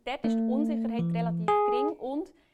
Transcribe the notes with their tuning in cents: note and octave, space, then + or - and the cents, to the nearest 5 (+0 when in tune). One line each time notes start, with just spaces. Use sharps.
A3 +45
E3 +45
G#4 +0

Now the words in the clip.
Dort ist die Unsicherheit relativ gering und